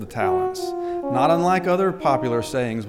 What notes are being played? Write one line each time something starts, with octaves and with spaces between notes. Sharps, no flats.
F#4
F4
C#4
F3
D#4